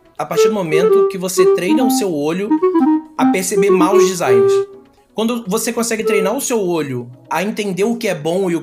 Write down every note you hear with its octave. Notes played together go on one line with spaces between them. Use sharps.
A4
G4
A4
G4
F#4
G4
D#4
C4
D#4
F#4
E4
C4
D#4
C4
G4
F#4
D#4
F#4
G4
A4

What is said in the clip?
a partir do momento que você treina o seu olho a perceber maus designs. Quando você consegue treinar o seu olho a entender o que é bom e o